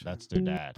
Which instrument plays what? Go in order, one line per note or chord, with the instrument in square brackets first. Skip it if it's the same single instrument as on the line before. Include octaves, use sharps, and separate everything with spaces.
[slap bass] F#3